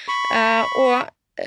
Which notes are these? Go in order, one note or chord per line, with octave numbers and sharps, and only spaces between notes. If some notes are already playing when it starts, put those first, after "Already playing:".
B5 C#6